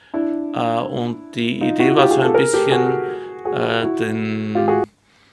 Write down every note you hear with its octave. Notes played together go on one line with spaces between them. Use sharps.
D4 E4
D#4 F4
E4 F#4
F4 G4
F#4 G#4
G4 A4
G#4 A#4
G4 A4
F#4 G#4
F#4 G#4
E4 F#4
F4 G4
F#4 G#4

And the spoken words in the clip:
Äh, und die Idee war so ein bisschen, äh, den,